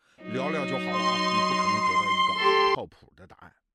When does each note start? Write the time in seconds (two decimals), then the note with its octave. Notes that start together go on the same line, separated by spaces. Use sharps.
0.22 F#3 D#4
0.90 C6
2.36 G4 A4